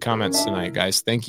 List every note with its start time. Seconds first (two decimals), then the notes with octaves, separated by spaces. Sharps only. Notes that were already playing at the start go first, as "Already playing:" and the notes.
0.11 A#3 A#4
0.22 C#4
0.34 D4 E5 A5
0.45 E4
0.55 E4 A#4